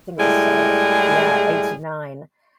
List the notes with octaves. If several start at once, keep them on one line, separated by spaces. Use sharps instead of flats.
A2 G3 G#3 E4 G#4